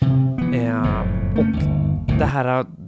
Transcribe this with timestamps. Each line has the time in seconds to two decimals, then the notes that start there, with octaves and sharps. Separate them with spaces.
0.02 C3
0.38 E3 B3
0.84 F#1 F2 A2
1.36 A3 C#4
1.53 G1 D#2
2.08 G1 D2 A2 E3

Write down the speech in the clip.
Eh, och det här eh,